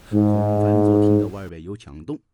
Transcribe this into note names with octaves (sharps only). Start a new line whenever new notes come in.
G#2